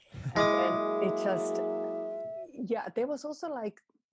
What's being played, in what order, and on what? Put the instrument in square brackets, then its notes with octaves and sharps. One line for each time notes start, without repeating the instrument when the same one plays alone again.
[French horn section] F#3 A#3 G#4 [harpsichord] G#3 [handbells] E4 D6 D#6 [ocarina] E5